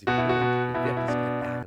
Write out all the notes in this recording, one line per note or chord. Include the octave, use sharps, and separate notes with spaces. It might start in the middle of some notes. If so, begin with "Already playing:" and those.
B2 F#4
E4
F#4
B2
B2 E4
F#4
E4
B2 D4
B2